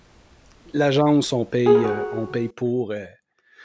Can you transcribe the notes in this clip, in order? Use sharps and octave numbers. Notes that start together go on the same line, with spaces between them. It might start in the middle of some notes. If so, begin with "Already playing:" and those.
G#4
A#4
F#4